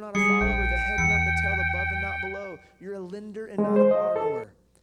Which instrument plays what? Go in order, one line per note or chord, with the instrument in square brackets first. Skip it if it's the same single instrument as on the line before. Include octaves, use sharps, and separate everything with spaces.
[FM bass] G3 [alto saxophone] G#4 [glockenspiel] C#7
[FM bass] A#1 [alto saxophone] G5
[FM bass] E2 [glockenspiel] C#7
[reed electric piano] G#3
C5
D#5
A4